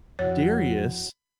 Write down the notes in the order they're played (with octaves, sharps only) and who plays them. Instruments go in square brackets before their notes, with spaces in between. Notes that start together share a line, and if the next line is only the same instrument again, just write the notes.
[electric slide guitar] F2 [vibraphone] E4 F#4 F#5 [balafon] C#5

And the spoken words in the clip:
Darius